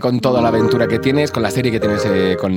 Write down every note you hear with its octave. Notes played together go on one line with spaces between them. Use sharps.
F4
F2 D#3 D#4 G4
G4 A#4
F2 D#3
F2 D#3
F2 D#3 G#4 C5
G4 A#4
G#4 C5